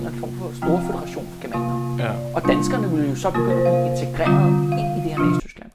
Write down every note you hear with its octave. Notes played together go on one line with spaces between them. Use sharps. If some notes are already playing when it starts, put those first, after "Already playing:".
Already playing: C3 A#3 F4
F3 C4 F4 G5
F5
G5
C3 A#3 F4 F5
D5
C3 G3 A#3 D4 F4
C3 A#3 F4 A#4
C5
F5
D3 G3 C4 F4
F5
C3 F3 D4 F4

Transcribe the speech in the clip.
eller anden form for stor federation for germanere. Ja. Og danskerne ville jo så begynde at blive integreret ind i det her Nazi-Tyskland.